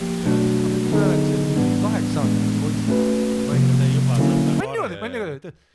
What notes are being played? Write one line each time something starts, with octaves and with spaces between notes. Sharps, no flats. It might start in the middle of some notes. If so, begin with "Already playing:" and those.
Already playing: F3 A#3 G4
B2 F#3 A3 D4 F#4
D3 F#3 B3 D#4 G#4
A2 E3 G3 B3 D4
A2 E3 G#3 B3 D4
A3 C#4 F#4 B4
C3 F3 A#3
D3 F#3 A#3 C#4 E4